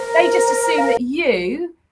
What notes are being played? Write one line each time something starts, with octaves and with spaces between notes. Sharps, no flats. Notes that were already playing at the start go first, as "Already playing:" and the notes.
Already playing: A#4 C5
C5
C5
F5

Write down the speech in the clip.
They just assume that you